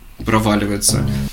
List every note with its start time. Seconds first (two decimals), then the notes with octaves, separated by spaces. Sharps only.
0.20 A1
0.89 C#2 A2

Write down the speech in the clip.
проваливается.